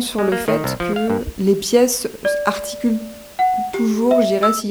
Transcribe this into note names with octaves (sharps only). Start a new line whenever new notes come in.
G#3
A#3
D#3
C2
F3
F5
G2
D5
F#5
G4
E5
E6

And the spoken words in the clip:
sur le fait que les pièces articulent toujours, je dirais, s'il